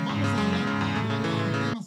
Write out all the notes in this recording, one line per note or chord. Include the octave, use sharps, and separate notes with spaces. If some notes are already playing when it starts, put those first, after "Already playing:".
Already playing: C#3 G#3
E2 G#2
C#3
F#2 G#3
E2
G#2 C#3
E2
A2 A3
C#3
A2 E3
E3
C#3